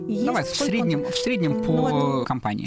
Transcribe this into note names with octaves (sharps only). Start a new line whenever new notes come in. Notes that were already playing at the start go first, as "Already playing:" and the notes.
Already playing: E3 F#3
B4
C5
B4
A3
B3
C4